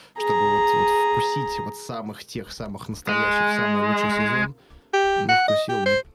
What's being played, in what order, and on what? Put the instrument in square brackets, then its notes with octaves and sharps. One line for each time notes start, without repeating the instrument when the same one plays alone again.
[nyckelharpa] G#4 A#5
[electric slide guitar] G#3
[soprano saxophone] G4
F#5
D#5
G4
C5